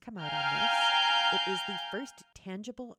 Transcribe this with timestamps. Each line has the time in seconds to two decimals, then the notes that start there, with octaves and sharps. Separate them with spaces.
0.22 F5 G5 G#5 A#5 F6 G6